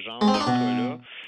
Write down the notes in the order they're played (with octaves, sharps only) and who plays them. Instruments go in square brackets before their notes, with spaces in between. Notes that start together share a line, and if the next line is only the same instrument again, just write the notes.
[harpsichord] G#3
C4
D#4
D4
B2